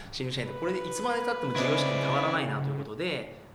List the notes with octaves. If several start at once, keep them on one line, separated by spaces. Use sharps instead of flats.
B4
C#3 G#3 C4 D4 E4 D5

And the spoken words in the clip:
新入社員でこれでいつまでたっても事業資金たまらないなということで。